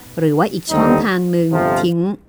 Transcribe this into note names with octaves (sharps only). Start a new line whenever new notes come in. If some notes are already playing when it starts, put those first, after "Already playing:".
D#2 D3 G3 C4 D#4
G1 F2 C3 F3